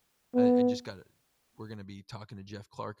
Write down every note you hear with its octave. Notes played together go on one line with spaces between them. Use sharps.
B3